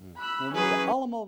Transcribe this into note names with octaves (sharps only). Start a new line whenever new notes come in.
B5 E6 F#6
E3 F#3 C#4 G#4 B4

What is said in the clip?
Ja. Maar we moeten allemaal